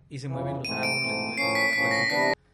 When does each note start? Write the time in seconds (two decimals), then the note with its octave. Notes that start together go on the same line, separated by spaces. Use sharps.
0.28 F2 C#3 E3
0.64 G#2 E3 A3 C4 D#7
0.83 D7
1.00 G#2 E3 A3 C4
1.37 A2 F3 A#3 C#4 C7
1.55 B6
1.73 A2 F3 A#3 C#4 B6
1.91 A#6
2.10 C3 E3 G3 B3 D4 B6